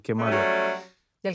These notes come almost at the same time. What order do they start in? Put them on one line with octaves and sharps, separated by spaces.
A3 C#4 G3 F#3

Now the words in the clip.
quemado. Del